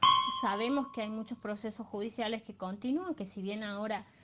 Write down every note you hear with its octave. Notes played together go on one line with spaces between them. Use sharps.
C6 C#6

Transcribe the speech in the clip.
Sabemos que hay muchos procesos judiciales que continúan, que si bien ahora